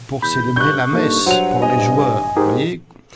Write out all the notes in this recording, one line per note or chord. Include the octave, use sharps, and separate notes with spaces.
E2 B5 G6
G2 C#6 F#6 G6
G2 A#3 D#4 A4
F#3 C5 F#5 F7
D#5 G#5
G#2 D#4 G4 G#4 A#4